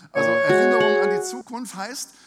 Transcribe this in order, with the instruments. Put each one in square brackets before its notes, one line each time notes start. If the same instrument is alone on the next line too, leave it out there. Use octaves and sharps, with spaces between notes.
[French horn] A#2 [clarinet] C#5
[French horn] G#3 [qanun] F#4
[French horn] G#4 [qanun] F#5